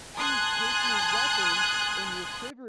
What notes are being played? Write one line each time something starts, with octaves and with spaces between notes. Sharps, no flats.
G#5 A5 C6 D#6 F#6 G#6